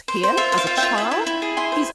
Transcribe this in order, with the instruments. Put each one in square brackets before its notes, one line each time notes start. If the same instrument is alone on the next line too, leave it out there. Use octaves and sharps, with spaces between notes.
[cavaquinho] C5
C5
F4 E5
C5
F5
F4
E5 G5
F4
E4
E4
E4
G#4
E4 G#5 C6
C5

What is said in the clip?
here as a child. He's